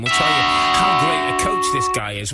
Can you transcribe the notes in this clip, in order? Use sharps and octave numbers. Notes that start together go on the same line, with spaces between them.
F#4 E5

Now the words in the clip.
will tell you how great a coach this guy is.